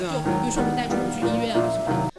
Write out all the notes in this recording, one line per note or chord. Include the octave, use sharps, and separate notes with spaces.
G5
G#2 D#3 F#3 G5
D#3 G3 B3 F#5
D#3 G3 B3 F5
A#2 F3 A#3 D4
A#2 F3 A#3 D4 E5
C3 D#3 F#3 F5